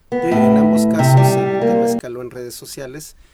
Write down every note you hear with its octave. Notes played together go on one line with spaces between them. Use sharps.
B3
A2
C3
G3
A#3